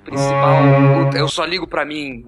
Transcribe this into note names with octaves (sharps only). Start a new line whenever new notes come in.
C#3